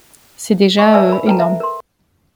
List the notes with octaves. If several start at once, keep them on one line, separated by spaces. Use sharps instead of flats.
D#5 C#6
B4 D5 E5 G#5 A5 E6
A#4 B5
A4 B4 G5 A5 A#5
C5 E5
A#4 C6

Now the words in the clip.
C'est déjà euh, énorme.